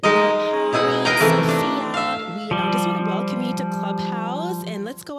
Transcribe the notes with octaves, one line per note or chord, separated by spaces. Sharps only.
G#3 D#4 A#4 D#5
B2 D#4 E4 G#4 F#5
A#4 B4 D#5 F5 G5 A#5
C3 D#3 E3 A3
D4
E5 F5
F3 G3